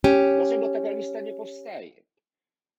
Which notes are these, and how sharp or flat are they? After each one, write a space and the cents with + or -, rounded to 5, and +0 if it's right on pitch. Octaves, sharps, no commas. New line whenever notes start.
C#4 +0 G4 +0